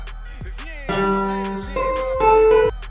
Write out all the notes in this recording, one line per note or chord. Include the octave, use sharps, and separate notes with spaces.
G3
C5
A4
B4